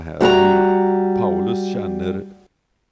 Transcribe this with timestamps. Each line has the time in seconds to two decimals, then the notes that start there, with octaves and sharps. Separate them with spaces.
0.21 G3 F#4 A5 A#5